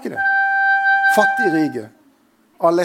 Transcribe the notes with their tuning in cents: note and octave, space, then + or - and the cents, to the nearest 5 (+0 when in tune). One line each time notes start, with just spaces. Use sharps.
G5 +0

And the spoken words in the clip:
ikke det. Fattige, rike alle